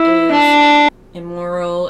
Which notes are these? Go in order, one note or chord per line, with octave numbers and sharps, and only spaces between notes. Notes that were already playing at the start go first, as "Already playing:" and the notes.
Already playing: E4
D4